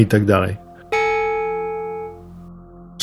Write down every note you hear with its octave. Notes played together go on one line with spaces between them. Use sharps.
A4 G#5 C#7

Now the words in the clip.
i tak dalej. W